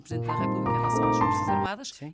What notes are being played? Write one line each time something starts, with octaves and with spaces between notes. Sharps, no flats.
A#2
A5 C6
G3 C4 D#4
A#2 A#5 D6
A#5 D6
A3 C4 D#4
A#5 D6
G2 A5 C6
G3 G5 A#5